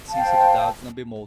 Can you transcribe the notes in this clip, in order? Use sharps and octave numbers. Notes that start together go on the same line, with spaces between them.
C5 F5 G5 A5